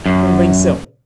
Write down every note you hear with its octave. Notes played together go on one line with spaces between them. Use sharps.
F#2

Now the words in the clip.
convenção.